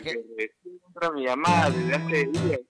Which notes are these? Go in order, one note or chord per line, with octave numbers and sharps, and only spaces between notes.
G#2 F3 A3 D4 D#4 C5
E3 E4
E2 G#2 C3 D4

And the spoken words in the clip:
que entra mi llamada desde hace días